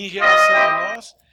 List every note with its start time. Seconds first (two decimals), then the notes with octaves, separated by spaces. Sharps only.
0.21 G3 C4 F4 D#5
0.53 C4 E4 G4